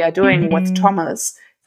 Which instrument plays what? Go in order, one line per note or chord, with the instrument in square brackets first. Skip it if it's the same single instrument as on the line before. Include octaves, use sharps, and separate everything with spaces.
[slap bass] C4
D#3
G3
F#3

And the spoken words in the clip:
are doing with Thomas